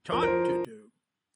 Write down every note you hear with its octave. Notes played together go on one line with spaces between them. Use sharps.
F3 A#4
A#4
F3 C5